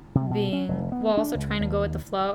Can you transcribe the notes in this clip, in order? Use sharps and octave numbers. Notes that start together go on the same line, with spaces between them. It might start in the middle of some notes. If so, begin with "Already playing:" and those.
C3
B2
C#4
F1
B3
D4
C#2
D#2